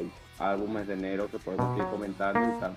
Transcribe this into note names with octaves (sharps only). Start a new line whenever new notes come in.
B2
F#3
A#3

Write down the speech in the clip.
hay álbumes de enero que podemos ir comentando y están